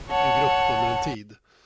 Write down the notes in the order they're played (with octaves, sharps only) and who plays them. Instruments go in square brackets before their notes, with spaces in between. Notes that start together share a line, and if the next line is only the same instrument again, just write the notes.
[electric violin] C#5 F#5 [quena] A5